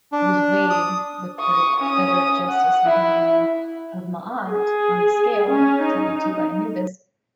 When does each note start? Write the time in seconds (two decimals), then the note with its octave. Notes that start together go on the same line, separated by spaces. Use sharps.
0.12 D4
0.70 D#6
1.40 C#6 D#6
1.80 C#4 D#6
2.50 F#5
2.86 E4
4.51 G#4
5.51 C#4
5.83 D#4